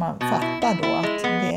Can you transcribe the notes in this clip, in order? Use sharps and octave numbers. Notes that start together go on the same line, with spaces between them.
B2
E4
E4
E4
G#3
B3